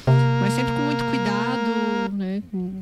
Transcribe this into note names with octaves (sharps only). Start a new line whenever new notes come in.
C3 A#3